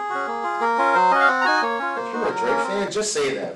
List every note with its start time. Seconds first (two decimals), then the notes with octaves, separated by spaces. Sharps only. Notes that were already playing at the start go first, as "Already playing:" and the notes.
Already playing: G#4
0.10 C#4 F#4
0.27 A#3
0.44 F4
0.61 A#3 A#4
0.78 C#4 F4
0.95 F#3 C5
1.11 C#4 F#4 D#5
1.20 F5
1.28 C4 F#5
1.41 A#5
1.45 D#4 F#4 G#5
1.57 D#5
1.62 A#3 C#5
1.79 C#4 F4
1.96 A#3 C5
2.13 D#4 F#4
2.23 G#4
2.29 F#3 A#4
2.47 A#3 C#4
2.63 C4